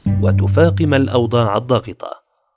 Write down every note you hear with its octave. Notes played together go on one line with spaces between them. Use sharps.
G2 G3